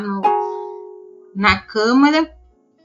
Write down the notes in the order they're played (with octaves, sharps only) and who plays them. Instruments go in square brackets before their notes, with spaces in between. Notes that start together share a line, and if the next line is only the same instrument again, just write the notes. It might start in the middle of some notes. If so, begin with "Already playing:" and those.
[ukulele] F#4 G#4 G#5 A#5